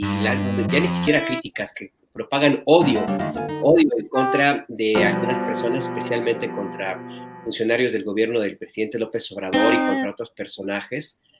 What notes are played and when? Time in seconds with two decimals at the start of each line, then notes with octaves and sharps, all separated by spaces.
0.02 G2
0.69 F2
1.07 E4
2.80 A#2 D3 E3 G#3 C4 C#4
2.94 G#3 A3 E4 F#5
3.07 C#3 G3 D4 A4 C#5
3.19 D3 D#3 G#3 A3 E4 F4
3.34 B3 F4 E5 G#5
3.48 D#4
4.16 G4
4.95 B2 F3 G3
9.54 C4 D#4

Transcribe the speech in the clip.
ya ni siquiera críticas, que propagan odio, odio en contra de algunas personas, especialmente contra funcionarios del gobierno del presidente López Obrador y contra otros personajes.